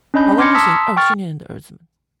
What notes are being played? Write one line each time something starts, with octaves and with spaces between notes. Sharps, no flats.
C#4 D4 D#5 B5 G6
C6 D6 F6 G#6 A#6 C#7
A5 A#5 C6 D#6 E6 B6
G5 C#6 F6 A6